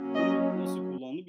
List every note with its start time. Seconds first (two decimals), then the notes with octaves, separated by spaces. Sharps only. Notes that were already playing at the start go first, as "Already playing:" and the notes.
Already playing: F#3 A#3 C#4
0.15 D#5